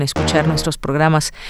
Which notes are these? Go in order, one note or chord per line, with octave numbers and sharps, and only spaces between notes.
D#2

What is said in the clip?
escuchar nuestros programas